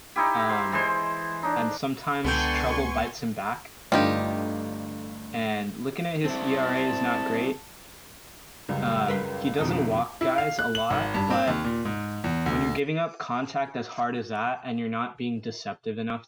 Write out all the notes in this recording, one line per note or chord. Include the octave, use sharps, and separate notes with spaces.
D#4 E4 G4
C5
E3 G#3 C5
D4 D#4
C#2 D3 B3 A4 G5 G#5 C6 C#6
G1 D3 G3 A3 D#4 F4 G4
C4 E4 A5
C#2 F#2 G3
A#4 B4 C6
F2 B2 D4 D#4
E4
F5
F#6
F#7
G#1
G2
C4
D#2
A#2
G#2
E2
D2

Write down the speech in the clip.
Um, and sometimes trouble bites him back. And looking at his ERA is not great. Um, he doesn't walk guys a lot, but when you're giving up contact as hard as that and you're not being deceptive enough